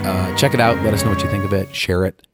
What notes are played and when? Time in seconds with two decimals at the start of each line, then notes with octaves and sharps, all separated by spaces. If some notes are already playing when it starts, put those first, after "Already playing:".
Already playing: G2 D#3 G#3 B3
0.25 A#4
0.61 F2 C#3 F3 G#3 C4 A#4
0.97 C#5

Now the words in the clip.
Uh, check it out. Let us know what you think of it. Share it.